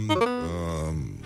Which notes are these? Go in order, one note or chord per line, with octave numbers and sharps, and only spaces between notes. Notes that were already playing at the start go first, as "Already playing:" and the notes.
D#4
F#3
A#3
B3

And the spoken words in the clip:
uh,